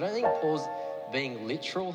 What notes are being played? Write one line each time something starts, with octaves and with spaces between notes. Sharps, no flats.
A#4 C#5 D#5 F5 G5 A5